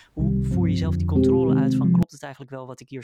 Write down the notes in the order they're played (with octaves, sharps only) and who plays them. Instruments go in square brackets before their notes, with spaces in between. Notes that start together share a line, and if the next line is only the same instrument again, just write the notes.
[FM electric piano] C2 C3 D#3 G3
G2 F3 C4
F2 D3 F3
B2 G#3 C4 G4
C3 D#3 G#3 C4
C3 F3